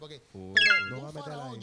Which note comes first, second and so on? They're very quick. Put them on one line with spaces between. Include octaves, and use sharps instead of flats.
G#6 E7 C7 F6